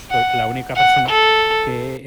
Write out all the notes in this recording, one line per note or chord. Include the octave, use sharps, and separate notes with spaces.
F#5
F#5
A4